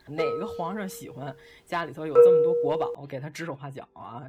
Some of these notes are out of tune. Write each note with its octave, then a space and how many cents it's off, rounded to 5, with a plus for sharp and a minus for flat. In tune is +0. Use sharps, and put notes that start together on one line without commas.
A#4 +5
A#4 +45